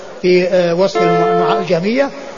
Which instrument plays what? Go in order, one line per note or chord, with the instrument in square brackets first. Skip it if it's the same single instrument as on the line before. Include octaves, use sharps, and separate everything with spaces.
[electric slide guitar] F4 [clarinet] A4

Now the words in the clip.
في آه، وصف الجهمية؟